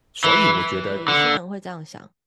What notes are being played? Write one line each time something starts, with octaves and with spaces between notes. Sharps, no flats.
E3
D3